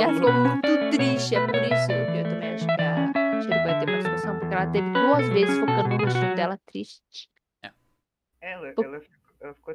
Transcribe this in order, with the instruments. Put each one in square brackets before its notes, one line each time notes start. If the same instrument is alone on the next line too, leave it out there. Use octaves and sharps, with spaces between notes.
[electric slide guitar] C#4
B2 B4
C#4
C#4 D5
A3
B2 C#5
B2
A3 B4
B4
B2 C#5
B2 E5
A3 D5
E3
A3
A3
E3
E5
E3 D5
C#4
C#4 E5
A3
E2 E5
D3 E5
F#3 G#4
E2 A4
E2
E2
E2
F#3
C#4 B4
B2
A4
F#3
G#4
C#4
B2 A4
B2
F#4
G#4
B2 F#4
F#4
F#3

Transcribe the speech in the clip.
Falou. ficou muito triste. É por isso que eu também É. acho que a Shiriko vai ter participação, porque ela teve duas vezes focando no rostinho dela triste. Ela, Pô. ela, ficou, ela ficou